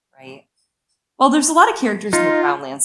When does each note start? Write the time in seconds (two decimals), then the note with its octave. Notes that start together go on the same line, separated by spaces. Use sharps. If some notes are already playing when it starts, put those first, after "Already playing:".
2.13 D#4 F4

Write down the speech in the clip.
Right. Well, there's a lot of characters in the Crownlands.